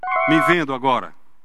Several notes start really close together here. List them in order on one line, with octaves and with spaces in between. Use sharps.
F#5 C6 C#6 E5